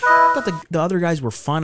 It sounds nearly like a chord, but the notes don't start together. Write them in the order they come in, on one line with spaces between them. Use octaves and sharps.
B4 D#5 E4